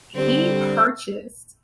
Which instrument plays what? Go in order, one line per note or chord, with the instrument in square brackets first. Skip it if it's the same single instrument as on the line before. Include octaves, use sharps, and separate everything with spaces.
[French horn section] D3 G3 [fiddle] C4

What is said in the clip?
he purchased